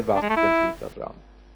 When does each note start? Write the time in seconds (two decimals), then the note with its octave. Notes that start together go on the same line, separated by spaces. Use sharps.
0.15 D4
0.22 G#3
0.29 A3
0.36 E4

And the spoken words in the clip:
vatten flyta fram.